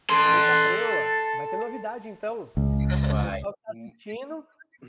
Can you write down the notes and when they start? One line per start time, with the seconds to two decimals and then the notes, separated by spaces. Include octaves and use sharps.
0.10 A4 C6
2.57 C#2